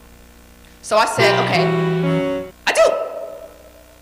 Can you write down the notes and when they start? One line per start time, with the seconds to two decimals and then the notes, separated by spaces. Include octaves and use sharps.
1.18 B1 F4 G4 B5
1.55 E3 G3 E4 F#4
2.03 F#2 F#3 C#4